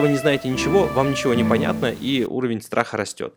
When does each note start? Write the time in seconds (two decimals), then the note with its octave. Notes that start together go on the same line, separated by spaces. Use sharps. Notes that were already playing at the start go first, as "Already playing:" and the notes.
Already playing: E5
0.51 D2 C3 G3 A#3 E4 D5
1.32 G2 E3 A3